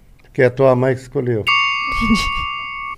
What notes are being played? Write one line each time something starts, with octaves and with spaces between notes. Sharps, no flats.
C#6 D6 C7 C#7 F7